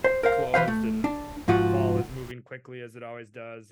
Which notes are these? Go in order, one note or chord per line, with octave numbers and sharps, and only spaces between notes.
C5
A#4 C5 F5
E3 B4 C5 F5
A3
D4
G#2 F3 F4 F#4